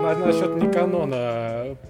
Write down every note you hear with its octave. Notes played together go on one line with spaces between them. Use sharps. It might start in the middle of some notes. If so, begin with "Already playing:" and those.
Already playing: G#4
E3
G3 G4